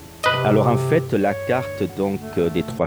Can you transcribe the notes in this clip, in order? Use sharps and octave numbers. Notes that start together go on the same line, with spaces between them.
C3 B4 D#5
C#5
A3